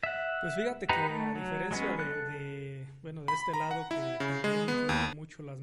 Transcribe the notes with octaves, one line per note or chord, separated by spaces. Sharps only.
E5 F#5
D#4 G4 B4 F#5 A#5
A3
F#3
F#3 G#3 B3 C#4
A4 F#6
B5
A#5
F#5
E4
C#3
G#3
B3
D#2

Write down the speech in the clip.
Pues fíjate que a diferencia de, bueno, de este lado que también influye mucho las